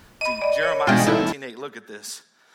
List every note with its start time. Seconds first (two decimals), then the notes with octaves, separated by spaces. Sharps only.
0.21 D#5 B5 D#7
0.42 D5 D#5
0.61 A#4 C#5
0.87 B2 E3 G#3 D4 F4 G5 F6 A6
1.07 A3 D#4 E4